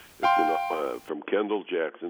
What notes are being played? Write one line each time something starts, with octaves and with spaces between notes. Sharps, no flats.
F5 G5 C6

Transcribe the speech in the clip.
It's in, uh, from Kendall Jackson.